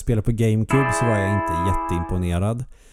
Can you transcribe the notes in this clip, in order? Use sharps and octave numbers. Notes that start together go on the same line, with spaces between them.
E4 G#4 C5 D5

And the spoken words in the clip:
spelade på GameCube så var jag inte jätteimponerad.